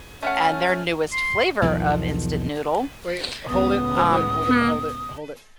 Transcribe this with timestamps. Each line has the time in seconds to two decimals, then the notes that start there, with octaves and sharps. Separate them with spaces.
0.23 A3 C#4 E5 F#5 G#5 F6
1.12 C6
1.62 B1 E2 D#3 F3
3.48 C#2 A2 B3 D#6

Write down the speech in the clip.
and their newest flavor of instant noodle, Wait, hold it, hold Um, it, hold it, hold it, hold it.